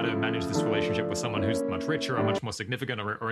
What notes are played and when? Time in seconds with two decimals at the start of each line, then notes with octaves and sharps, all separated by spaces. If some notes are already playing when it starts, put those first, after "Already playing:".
Already playing: C#3 F3 A3 E4
0.54 F3 A3 D4 A4
1.35 A#3 C#4 E4
2.16 A2 G3 D4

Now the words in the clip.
to manage this relationship with someone who's much richer or much more significant or, or